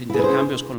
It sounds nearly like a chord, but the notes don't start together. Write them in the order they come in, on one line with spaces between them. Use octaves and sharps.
E4 G#4 B4 C5 C#4